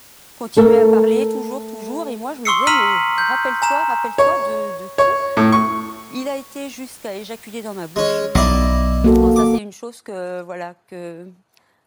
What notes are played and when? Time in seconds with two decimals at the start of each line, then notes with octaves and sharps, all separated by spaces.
0.56 A3 A4 A#4
2.45 C6 C#6 D#6 E6 C7 C#7
2.67 A#5 E6 F6 B6 D#7 F#7
3.18 G6
3.62 G#5 A#5 E7
4.18 C#5
4.98 C#5
5.37 A2
5.52 C#6
7.96 G#3 C#4
8.35 B1 E4 D5 D#5
9.04 A#3 F#4 A4
9.36 D6